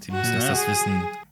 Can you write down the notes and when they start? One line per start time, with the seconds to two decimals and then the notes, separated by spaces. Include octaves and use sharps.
0.12 F#4
0.56 G#4